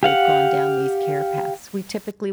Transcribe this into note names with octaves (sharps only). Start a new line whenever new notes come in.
G4 F5 F#5